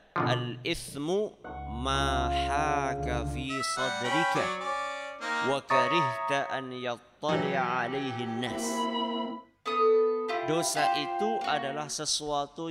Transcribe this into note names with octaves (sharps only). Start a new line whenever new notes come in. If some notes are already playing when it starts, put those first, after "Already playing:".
B2 D3 F3
C#2 F#5 C#6
C#3 F4
C#2 D3
E5
G3 F#5
C#4 G5 B5
F#3 C#5 D5
C#4 D5
A#3 C4 D#4
C#5 E5 A#5 C#6 D#6 A6
E3 F#3 G4
A#3 C4 E4 B5
B3 A4 D#6
E4 F4 G4
F4 G4 C5
A#3 F#4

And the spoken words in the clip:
al-ithmu ma haka fi sadrika wa karihta an yattali'a alaihi nas. Dosa itu adalah sesuatu